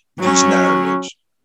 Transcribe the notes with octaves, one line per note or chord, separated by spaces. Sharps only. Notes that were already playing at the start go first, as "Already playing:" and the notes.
F#3 C#4